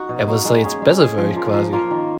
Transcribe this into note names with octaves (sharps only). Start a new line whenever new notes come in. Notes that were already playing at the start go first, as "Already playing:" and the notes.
Already playing: D#4 F#4
B2
A#3 D#4 F#4
G#3
C#4 G#4
G#3
C#4 G#4
F3
A#3 F4
F3
A#3 F4
D#3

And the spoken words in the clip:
Ja, aber es ist doch jetzt besser für euch quasi.